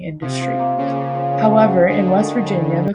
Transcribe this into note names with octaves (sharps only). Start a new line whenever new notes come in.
C3 F3
F3
A#3
C#3 C#4
C#4
F3
G#3
F#4
C#4
D3 G#3
D#3
D#3
C#3
C#3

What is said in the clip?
industry. However, in West Virginia, the